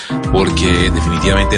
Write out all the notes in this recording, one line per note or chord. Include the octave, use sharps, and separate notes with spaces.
C3 D#3
D#6
E2 C6
C3 D#3 E6
D#2
E6
D#3 G3 C6
B5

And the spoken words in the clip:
porque definitivamente